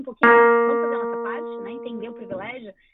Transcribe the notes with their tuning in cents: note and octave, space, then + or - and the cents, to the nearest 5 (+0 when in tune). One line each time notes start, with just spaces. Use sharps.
A#3 +5